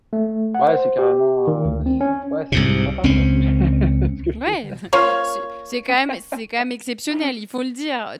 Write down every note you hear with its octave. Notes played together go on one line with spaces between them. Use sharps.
A3
F#5
C5
G4
D#3
D2
C4
C#4
C2 G#2 C3
C#2 C4 C#4
A#3 C#4 F4 C#5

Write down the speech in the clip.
ouais, c'est carrément, euh, ouais, c'est c'est sympa quoi, ce que j'ai. Ouais, c'est c'est quand même c'est quand même exceptionnel, il faut le dire.